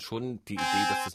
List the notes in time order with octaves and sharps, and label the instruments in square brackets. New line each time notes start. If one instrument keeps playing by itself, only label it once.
[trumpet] C4 [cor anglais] G#5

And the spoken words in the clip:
schon die Idee, dass das